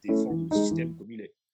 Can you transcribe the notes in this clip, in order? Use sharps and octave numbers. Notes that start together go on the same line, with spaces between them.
A3 C#4 E4
E3
G#3 D#4
E3